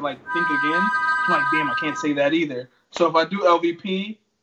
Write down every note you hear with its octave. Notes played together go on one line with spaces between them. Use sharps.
B5 D#6 G6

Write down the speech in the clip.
like think again. So I'm like, damn, I can't say that either. So if I do LVP,